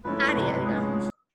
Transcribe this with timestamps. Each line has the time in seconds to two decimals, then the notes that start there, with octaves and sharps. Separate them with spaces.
0.04 G#2 F3 A3 C#4 E4 B4
0.36 C#2 C3 F3 G#3
0.66 G#2 F3 G#3 C#4 G#4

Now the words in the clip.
área, digamos.